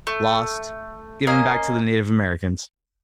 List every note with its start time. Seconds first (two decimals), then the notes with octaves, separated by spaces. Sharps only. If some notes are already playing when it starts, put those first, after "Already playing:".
0.07 A3
1.27 A#3 C#4 D#5 F5